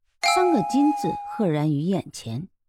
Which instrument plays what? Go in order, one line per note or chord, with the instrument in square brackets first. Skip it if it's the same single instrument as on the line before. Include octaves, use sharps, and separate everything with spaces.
[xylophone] F5 G5 E6 [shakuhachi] G#5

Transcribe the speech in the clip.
三个金字赫然于眼前：